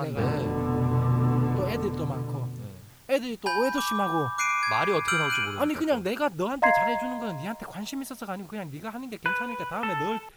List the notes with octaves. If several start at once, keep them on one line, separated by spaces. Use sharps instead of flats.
F1 B2 D3
G#5 B5 G6
D6
D6 F#6 C7 D7 D#7
G#6
E6 F6 G6 D7 F#7
F#6 D7 D#7 F#7
D#5 F5 A#5 C6 G#6 C7
B4
A4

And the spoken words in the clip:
엄한데. 또 애들도 많고. 예. 애들이 또 오해도 심하고. 말이 어떻게 나올지 모르니까 아니 그냥 내가 너한테 잘해주는 건 니한테 관심 있어서가 아니고 그냥 네가 하는 게 괜찮으니까 다음에 널